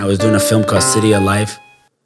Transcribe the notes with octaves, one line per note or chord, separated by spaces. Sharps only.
D4
C3
G#5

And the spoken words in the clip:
I was doing a film called City of Life.